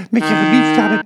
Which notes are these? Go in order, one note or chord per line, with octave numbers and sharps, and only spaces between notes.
D#3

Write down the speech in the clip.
met je geliefde aan een